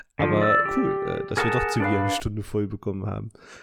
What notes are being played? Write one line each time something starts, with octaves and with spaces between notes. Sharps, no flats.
D3 F3
D5 E6
G4
G#4 A#4 F#5 A5 D#6
D4 B4 F5